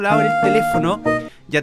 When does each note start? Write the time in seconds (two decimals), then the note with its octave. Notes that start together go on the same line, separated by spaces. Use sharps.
0.10 D#3 A#3 D4 F5
0.42 D#3 A#3 D4
0.73 B2 A#3 D#4
1.06 B2 A#3 D#4 D#5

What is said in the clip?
lado del teléfono, ya